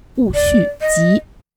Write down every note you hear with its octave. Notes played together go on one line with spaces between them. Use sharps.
D5
D#5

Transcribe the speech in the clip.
戊戌吉。